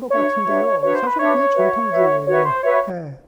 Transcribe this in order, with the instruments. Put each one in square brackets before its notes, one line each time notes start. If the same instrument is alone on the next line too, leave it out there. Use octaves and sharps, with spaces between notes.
[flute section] D4 F#4 B4 E5 [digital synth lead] C#5
[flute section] D4 F#4 B4 E5
[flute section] D4 F#4 B4 E5 [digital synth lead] C#5
[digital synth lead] C5
B4
[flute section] D4 F#4 B4 E5 [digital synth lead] C#5
[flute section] F#4 B4 E5
F#4 B4 E5
[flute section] F#4 B4 E5 [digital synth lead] C#5
[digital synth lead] C5
[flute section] F#4 B4 E5 [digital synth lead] C#5